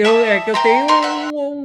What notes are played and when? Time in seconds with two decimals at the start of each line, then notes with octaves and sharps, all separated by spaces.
0.05 E5 A5 C#6 D#6
0.54 G5 A#5 C6
0.88 A3 A4 A#4 C6
1.02 E5 F#5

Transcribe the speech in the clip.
Eu, é que eu tenho um,